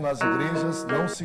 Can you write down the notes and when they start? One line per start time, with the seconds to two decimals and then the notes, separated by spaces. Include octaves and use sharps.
0.21 F#3 E4 A#4 D#5
0.55 E4 A#4 D#5
0.89 A#3 C#4 G#4 D#5